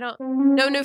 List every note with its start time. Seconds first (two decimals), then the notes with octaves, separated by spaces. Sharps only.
0.20 C4
0.39 C#4
0.58 C4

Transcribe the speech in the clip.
don't know new